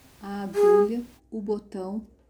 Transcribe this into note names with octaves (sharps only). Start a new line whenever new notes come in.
G#4